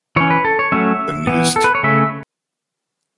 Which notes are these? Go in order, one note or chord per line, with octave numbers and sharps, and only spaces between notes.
E3 C#4 C#5
B4
A4
C#5
F#3 A3 C#4 E5
E3 B3
A4
B4
C#5
C#3 A3 C#4 E5